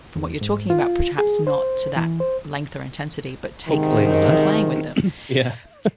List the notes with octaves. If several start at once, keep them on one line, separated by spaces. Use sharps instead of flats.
E2
G#2
F4
G#4
C5
E3
C5
G#2 C3 D#3